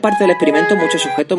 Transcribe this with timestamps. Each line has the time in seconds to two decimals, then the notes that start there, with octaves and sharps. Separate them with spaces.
0.02 G#5
0.21 B5
0.40 D#5
0.52 G#4
0.78 B4
0.99 G5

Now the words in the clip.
parte del experimento, muchos sujetos